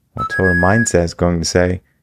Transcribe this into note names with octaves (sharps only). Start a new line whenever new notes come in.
E6
G#6
G#6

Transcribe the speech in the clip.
Well, total mindset is going to say